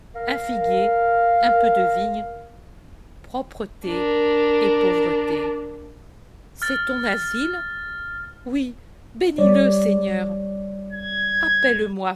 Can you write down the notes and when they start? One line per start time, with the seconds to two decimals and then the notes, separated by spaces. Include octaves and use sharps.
0.15 A#4 F5
3.88 D4 A#4
6.62 F6 A6
9.38 G3 C#5 D5
10.93 G#6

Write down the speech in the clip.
un figuier, un peu de vigne, propreté et pauvreté. C'est ton asile? Oui, bénis-le, Seigneur. Appelle-moi